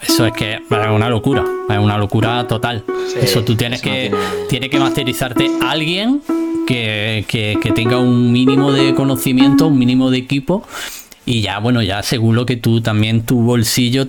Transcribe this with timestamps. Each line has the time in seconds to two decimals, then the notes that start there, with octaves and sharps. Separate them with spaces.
0.09 E4
0.71 G#4
1.33 F#4
2.21 E4
2.26 F#4
2.88 F#4
4.12 G#4
4.74 E4
5.36 E4
6.29 E4
7.54 E4
7.69 E4
7.85 F#4
8.47 G#4
8.57 F#4
8.68 G#4
8.78 E4
9.40 C#4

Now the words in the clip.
eso es que es una locura. Es una locura total. eso tú tienes que. Tiene... que masterizarte alguien que, que, tenga un mínimo de conocimiento, un mínimo de equipo y ya, bueno, ya seguro que tú también tu bolsillo